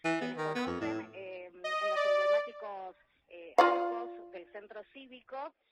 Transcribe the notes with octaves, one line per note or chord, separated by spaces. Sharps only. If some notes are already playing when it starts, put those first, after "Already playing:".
E3
B3
D#3
B3
F2
A2
D#5
D5
F4 D5 F5